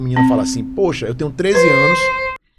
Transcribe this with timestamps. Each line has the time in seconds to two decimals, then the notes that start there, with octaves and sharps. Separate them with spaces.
0.17 C4
1.55 B4 C5